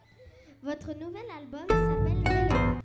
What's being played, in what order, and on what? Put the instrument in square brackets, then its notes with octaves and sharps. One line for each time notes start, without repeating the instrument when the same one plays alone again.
[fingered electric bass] F#1 E3 [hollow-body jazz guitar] A4
[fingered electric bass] A1 G2 D3
[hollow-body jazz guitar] F#4 F#5
E2 C5